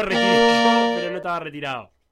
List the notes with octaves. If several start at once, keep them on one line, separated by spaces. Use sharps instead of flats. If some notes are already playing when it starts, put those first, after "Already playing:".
A#3 A#4 D5